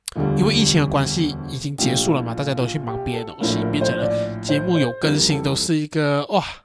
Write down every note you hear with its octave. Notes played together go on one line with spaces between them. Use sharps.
E1 D2 D3 G3 F4
A#1 A#2 A3 G4
E4
F4
F4
G4
A4
A#1 A2 F3 A3 A#4
A#4
C5
D5
C5
C5
F1 F2 E3 G3 A#4
A4